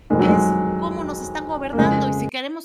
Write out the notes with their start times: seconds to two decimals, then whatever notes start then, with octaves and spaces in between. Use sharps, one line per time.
0.10 F2 D#3 G#3
0.19 F#3
0.29 G#3
1.73 A#3
1.78 F2 C#3 G#3